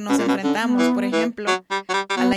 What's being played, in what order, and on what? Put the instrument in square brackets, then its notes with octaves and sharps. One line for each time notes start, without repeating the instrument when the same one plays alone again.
[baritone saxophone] B2 [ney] C#4
[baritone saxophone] A#2
[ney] C#4
[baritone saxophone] B2
[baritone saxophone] D3 [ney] C#4
[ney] B3
[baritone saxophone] E3
E3
F#3
G3
F#3
G3
G3
[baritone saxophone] F#3 [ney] B3